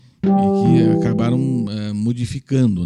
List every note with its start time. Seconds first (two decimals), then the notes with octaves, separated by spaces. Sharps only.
0.24 G3 G4
0.66 E3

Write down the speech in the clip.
e que acabaram é, modificando.